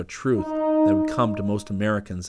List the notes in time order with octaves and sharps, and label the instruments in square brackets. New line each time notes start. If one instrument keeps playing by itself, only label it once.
[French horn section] D#4